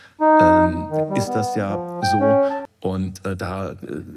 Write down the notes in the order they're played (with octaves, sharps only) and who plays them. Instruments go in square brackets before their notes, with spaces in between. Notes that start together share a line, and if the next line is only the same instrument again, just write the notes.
[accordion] D#4
D#3
G3
B3
F3
G5
C#4
A5